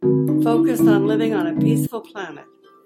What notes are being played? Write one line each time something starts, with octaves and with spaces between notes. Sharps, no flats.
D3 F3 G#3 C4 F#4
D#4
E4
D3 F3 G#3 C4 E4
D#4
D#4
D3 F3 G#3 C4 D#4